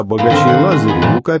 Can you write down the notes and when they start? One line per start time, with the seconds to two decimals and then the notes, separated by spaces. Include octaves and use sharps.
0.18 G#2 A#3 B3
0.30 D3 D#3 C4 F4 A4 A#4
0.47 C5 F#5
0.71 G#3 F#4
0.88 B3 D#4 G#4
1.02 A#2 E3 F#3 G3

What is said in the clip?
о богаче и Лазаре, Лука